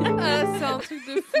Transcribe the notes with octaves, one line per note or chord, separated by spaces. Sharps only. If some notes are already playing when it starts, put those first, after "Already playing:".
Already playing: A2 E3 A3 D4
A4
F#4
G4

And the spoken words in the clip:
Ah, c'est un truc de fou.